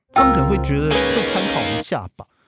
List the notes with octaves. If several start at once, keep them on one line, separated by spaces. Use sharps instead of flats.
C#2 C4 F4 A#4 G5 E6
D#3 A#3 C#4 G#4 B4